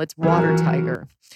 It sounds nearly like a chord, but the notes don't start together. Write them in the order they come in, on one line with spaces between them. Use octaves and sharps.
E3 A#4 F#4 F#3